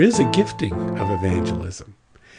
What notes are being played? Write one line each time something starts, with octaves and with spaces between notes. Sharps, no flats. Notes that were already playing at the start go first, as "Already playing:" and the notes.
A2 E3 A3 A5
A2 F3 A3
A5
A2 F3 A3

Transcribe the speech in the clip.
is a gifting of evangelism.